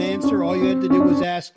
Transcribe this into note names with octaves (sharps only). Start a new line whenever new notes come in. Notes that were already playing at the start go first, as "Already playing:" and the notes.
Already playing: C4 D4
C#4
C4
C#4
D4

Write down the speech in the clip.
answer. All you had to do was ask